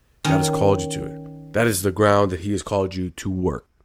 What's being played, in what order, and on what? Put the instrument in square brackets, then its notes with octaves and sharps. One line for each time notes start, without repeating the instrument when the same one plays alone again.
[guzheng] D#3 C#4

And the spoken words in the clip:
God has called you to it. That is the ground that He has called you to work.